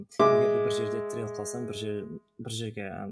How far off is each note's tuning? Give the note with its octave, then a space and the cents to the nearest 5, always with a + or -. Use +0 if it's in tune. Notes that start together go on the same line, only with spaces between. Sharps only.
G#3 +0 E5 +0 D6 +5